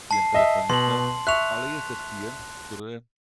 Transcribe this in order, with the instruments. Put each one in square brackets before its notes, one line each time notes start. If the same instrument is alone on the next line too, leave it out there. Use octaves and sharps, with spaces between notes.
[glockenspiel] A5 C7
[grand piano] D#5 E5
[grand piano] B2 [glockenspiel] C6 F#7
[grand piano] E5 C#6 [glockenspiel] F#6 F7